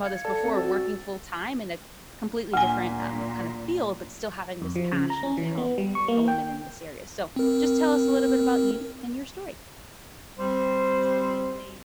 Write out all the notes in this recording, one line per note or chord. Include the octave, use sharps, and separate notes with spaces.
F5 G#6 C#7
A4 D5 A5
C4
F#4 E6 A6
D2 A#2 F#3 G#5
F2
F3
C#3
A#5
C#4
E3
B3
G3
C#6
A#3
G5
C4 A#4
G3 C4 C5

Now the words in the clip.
about this before, working full time in a completely different um, kind of field, but still having this passion to help uh, women in this area. So, just tell us a little bit about you and your story. Absolutely.